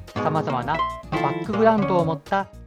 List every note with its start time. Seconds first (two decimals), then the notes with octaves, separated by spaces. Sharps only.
0.16 G#2 B2 G#3
0.47 D#2 A#3
0.74 E5 C6
1.12 D#3 F3 E4 F4 A4
1.53 A#2 G3 G#3 A#3
1.78 D3 C#4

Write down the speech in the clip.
さまざまなバックグラウンドを持った